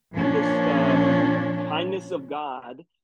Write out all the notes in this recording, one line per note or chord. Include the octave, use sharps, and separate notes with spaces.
A#2 F3 C#4 D4